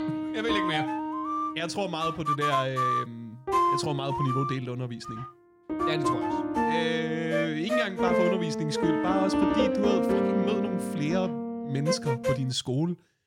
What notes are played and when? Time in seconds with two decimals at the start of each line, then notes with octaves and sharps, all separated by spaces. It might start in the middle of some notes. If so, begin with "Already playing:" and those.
Already playing: D#4
0.49 D#4 C6
0.73 G5
0.86 A5
0.99 A#5
1.12 C6
1.25 D6
2.01 D6
2.26 D6
2.41 D6
2.51 C6
2.77 D6
3.47 G4
3.52 F4 C6
4.10 A#5
4.18 C6
4.28 D6
5.04 D#6
5.69 D#4
5.80 F4 D6
6.04 D#4 C6
6.21 A5
6.30 D4 A#5
6.55 A#3 A5
7.31 D5
7.69 D#5
7.97 A#3 A#4
8.07 A3 C5
8.73 A#4
8.82 D#4 A4
9.08 D4
9.33 D4
9.42 D#4
9.50 D4
9.59 C4 A#4
9.84 A#3 A4
10.09 G3 A4
11.10 A#3
11.86 C5
12.06 A#4
12.24 C5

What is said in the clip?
jeg vil ikke mere. Jeg tror meget på det der... Øh, jeg tror meget på niveaudelt undervisning. Ja, det tror jeg også. Øh, ikke engang bare for undervisningens skyld, bare også fordi du havde fucking mødt nogle flere mennesker på din skole.